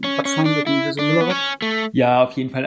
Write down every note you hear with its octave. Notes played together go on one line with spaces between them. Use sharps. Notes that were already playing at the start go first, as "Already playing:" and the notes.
C#4
C#4
D4
E4
D4
B3
C#4
A3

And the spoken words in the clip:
Rad fahren mit einem Wieso Müllerrad? Ja, auf jeden Fall.